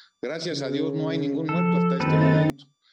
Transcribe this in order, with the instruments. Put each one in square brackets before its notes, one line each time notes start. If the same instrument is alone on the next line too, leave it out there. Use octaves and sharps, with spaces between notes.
[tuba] C#3
[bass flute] F3 [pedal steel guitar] A4
[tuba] F#1 [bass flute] D#3 [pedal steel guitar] C4 A4 B4 [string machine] D#4 A6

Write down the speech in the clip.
Gracias a Dios no hay ningún muerto hasta este momento.